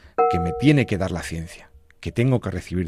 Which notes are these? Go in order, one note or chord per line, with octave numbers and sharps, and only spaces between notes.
A#4 F#5